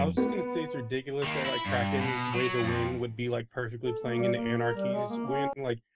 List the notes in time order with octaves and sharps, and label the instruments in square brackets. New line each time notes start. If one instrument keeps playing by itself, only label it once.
[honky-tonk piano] B3
[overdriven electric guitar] D#3 A#3
E4
G2
B2
F#3
F2
[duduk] A4
A#3
G3
A#3
A#4
G3
G#3
A#3
C#4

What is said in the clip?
I was just gonna say it's ridiculous that like Kraken's way to win would be like perfectly playing into Anarchy's win. Like